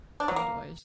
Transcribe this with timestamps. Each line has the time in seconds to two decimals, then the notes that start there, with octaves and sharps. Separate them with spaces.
0.20 D4
0.28 F#3
0.36 A#3